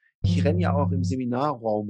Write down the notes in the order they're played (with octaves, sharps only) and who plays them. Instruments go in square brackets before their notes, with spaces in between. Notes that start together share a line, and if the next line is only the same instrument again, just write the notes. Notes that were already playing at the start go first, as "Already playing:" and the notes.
[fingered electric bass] G2 F3